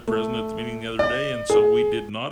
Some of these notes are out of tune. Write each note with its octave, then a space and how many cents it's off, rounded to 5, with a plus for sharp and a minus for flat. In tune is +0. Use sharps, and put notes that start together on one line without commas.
A3 +0
D5 +35
G#4 +20